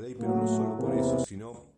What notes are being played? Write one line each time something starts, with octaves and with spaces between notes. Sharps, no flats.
A2 F#3 A#3
A3
E2 C3 E3 A#3